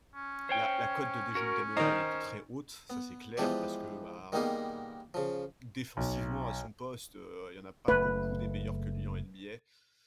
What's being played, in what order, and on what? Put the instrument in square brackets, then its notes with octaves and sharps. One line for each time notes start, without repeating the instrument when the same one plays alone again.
[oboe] C#4
[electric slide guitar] C5 C#5 G5
F#4 A#4
[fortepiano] D#3 D#4 [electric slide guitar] C5 A#5
[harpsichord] B3
E3 F3 G#3 B3 G4 D5
D#3 G3 A#3 B3 D#4 G#4
C#3 F3
[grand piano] B1
[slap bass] F#1 A3 [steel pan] B4